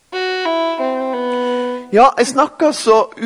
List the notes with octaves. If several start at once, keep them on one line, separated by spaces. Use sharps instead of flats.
F#4
E4
C4
B3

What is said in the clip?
Ja, jeg snakker så